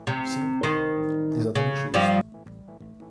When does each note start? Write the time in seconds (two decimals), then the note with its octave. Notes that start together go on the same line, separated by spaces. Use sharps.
0.07 C3
0.63 D#3 C5
1.55 C#3
1.94 G2 F3 G3